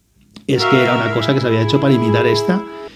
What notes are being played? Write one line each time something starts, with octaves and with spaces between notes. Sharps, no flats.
F#4 A#4 E5 F5
E4 G#4